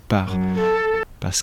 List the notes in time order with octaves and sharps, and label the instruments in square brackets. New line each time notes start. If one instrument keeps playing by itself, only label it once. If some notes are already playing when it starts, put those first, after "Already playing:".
[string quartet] F#2
A4